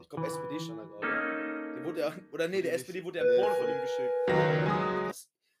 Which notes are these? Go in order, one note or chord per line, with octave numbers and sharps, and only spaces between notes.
E3
A#3 C#4 D#4 A4
B4
A#4 G#5
C#2 D#3 F#3 A#6
F#3 G#3 G#5 D#6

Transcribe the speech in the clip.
Ich glaube, SPD stand da gerade. Den wurde ja, oder nee, der Nicht- SPD wurde ja ein nee, Porno von von ihm geschickt. Ja, ja. Junge, was,